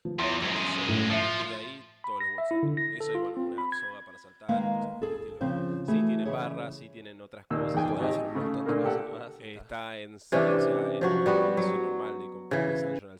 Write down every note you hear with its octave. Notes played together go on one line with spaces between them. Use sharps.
F3
E2 C#5 C6
F#2 G#3
A2
F3 E5 C7 C#7
B5
A#6
E5
E4
D3
A#6
A4
F4
C4
B5
G#6
D#3 G#3 A#3 B4 F5
G#4 A4
C#3 F3 C4 F4 C5
E3 A3 F#4 G#4
C#3 E3 G#4 C#5
D#2 A#2 E6
E2 G#2 G#4 G5 G#5
G#1 G4 G#4 D#5
C#3 A3
A#2 D3 A3 A#3
G4 A4 F#5
C3 E3 C#4 D4
F3 F#3 F#4
G3 B3 F#4
F#3
C#3 E3